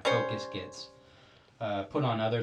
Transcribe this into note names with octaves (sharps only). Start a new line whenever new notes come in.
G3 C#4 C5 C#5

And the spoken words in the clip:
focus gets uh, put on other